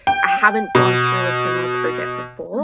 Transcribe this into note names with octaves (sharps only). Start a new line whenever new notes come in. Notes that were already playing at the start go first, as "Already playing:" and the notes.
G5
B2